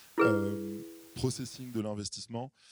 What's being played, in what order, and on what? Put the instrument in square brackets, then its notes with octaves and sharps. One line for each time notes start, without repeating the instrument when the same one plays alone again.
[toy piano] E4 G#4 B4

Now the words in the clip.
euh, processing de l'investissement.